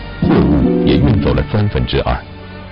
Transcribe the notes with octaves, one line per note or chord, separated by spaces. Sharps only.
F3 G#3 D4
F3 B3 D4 F#4
D2 D3 G#3 C#4